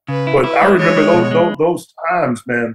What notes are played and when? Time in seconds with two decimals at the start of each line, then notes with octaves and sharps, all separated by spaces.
0.08 C#3 B4
0.27 E4
0.44 E4 B4
0.62 G#3
0.79 G#3 C#5
0.96 G#3
1.14 B2
1.31 G#3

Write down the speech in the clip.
but I remember those those, those times, man.